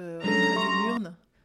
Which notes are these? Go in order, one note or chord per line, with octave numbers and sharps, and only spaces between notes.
F#3 G#3 A3 C#4 D4 A4 A#5
G3 E5 C6 C#6